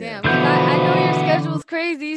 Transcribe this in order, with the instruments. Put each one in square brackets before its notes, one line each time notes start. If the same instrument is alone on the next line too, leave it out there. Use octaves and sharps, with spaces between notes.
[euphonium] B2 [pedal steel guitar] D3 E3 G6 [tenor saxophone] F3 [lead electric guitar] A3 B3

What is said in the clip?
Damn, because I, I know your schedule is crazy.